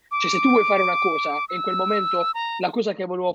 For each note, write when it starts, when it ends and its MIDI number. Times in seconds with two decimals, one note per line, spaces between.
0.11 1.45 86
1.49 2.32 88
2.34 2.59 82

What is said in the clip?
Cioè se tu vuoi fare una cosa e in quel momento la cosa che volevo